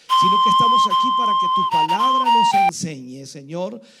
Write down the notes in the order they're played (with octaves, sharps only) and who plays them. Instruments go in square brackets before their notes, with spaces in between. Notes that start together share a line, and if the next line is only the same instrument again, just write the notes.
[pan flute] C6
C6
A#5
A#5
C6
A#5
G5